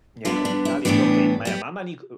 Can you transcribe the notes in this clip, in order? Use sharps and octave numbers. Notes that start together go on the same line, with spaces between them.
D3 G3 B3 F4
D4
E4
A2 E3 G3 B3 D4
G3 B3